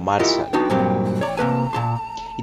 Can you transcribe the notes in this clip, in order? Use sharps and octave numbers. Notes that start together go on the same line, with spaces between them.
E4 F4 G4 A#4 D#5 F#5
B3 D4 D#4 F#4
G2 A#2 F#3 A#3 C4 G4
C#5 D5
C3 A#3 B4 G#5
A#2 A5 C6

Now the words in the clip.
Marshall. Y